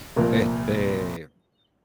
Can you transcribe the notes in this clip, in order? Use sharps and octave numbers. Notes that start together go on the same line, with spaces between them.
C2 A#2 F3 A#3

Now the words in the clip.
este,